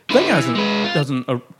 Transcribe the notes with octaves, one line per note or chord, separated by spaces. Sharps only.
D3 B4
E3
G#3 B4
F4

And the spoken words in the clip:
Wenger hasn't doesn't uh,